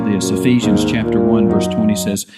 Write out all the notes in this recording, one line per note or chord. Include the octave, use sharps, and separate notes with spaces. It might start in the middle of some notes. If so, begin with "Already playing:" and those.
Already playing: A#2 A#3 C#4
F#2
D#2 G#2 D#3 A#3
A#2
F#2 F#3 D#4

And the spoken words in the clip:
this. Ephesians chapter 1 verse 20 says,